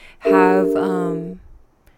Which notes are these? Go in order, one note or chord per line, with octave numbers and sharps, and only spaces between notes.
D4 G4 A4 A#4 E5